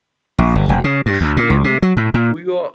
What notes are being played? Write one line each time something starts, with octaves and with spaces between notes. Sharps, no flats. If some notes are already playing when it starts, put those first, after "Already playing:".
A#1
G1
F1
C#3
G2
D2
A#2
C#2
C3
F#3
A2
A#2